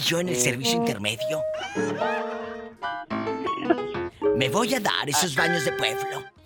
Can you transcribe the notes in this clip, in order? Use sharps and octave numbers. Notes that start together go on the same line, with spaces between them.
B2
A#3
D#5
A2 D3 F#3 G#3
A3 A#3 D#5 A5
F5 G#5 B5 D6 F#6 G6
A1
A4
C#6
B3
G#4
F2
D#4 G#4 C#5
G4 G5 G6 G#6 B6